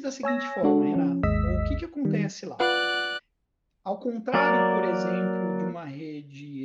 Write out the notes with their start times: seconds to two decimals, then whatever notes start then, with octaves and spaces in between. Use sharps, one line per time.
0.23 C#5 G#5 E6 A#6
0.63 G#3 D4 F#4 A4
0.95 F3 C#4
1.23 G#1 D#2 G#3 D#5 E6 B6
2.05 D#3 G3
2.60 F4 B4 D5 F#5 F#6
4.34 F#3 A#3 A#4 D5